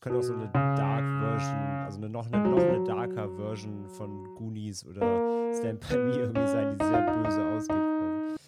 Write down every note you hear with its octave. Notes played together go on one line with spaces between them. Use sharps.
B2
C#3
G#3
F#3
F3
F#3
A#3
B3
C#4
D#4
F4
D#4
D#4
D#4